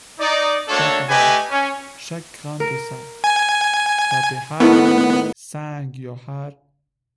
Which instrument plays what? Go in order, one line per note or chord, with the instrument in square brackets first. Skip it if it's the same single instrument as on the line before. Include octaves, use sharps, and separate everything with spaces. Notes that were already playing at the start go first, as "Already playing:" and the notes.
[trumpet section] D#4 D5
A3 A#3 D4 F#4 A4 C#5
A3 G4 B4 D#5 G#5
C#4
[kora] A#4
[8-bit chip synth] G#5
[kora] A2 D#3 A4 [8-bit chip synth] B3